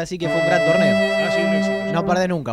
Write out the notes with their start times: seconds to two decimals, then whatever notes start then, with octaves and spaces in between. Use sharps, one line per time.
0.24 D3 E5
0.78 G3